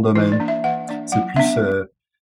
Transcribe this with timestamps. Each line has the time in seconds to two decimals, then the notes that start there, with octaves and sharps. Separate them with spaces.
0.16 E3 E4
0.32 D5
0.40 A#3 D4
0.48 E5
0.64 E3 F#5
0.88 A#3 D4 D5
1.12 F#3 F#5
1.36 B3 D4 E5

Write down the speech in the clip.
domaine. C'est plus, euh,